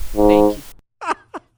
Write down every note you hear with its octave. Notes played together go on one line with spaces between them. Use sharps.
G#2